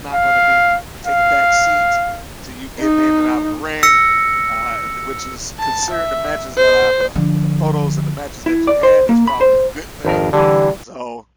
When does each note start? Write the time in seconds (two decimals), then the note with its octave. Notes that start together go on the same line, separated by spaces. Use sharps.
0.13 F5
1.07 F5
2.79 D#4
3.83 E6 A#6 C#7
5.59 A5
5.91 E5
6.57 C5
7.15 D3 F3
8.46 E4
8.67 D5
8.83 C5
9.09 A#3
9.28 B5
9.41 C5
10.05 G#1 F2 A#4
10.33 D3 E3 G3